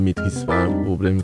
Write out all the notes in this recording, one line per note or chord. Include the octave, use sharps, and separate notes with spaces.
F2 G#3 F6
C3 B3
E4 A#4 G#5 D6 A6 B6
F2 G3 G#3 C4 D4 D#4